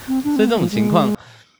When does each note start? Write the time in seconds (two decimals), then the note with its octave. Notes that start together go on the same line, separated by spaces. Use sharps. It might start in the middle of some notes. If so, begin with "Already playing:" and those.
0.08 C4
0.25 D4
0.36 C4
0.47 A#3
0.59 F3
0.71 G#3